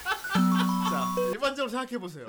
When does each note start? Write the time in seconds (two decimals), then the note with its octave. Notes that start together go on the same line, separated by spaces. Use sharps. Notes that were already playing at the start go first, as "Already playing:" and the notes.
0.24 F#6
0.35 F#3 B3 E6
0.52 C#6
0.69 B5
0.85 C#6
1.02 C#6
1.17 B4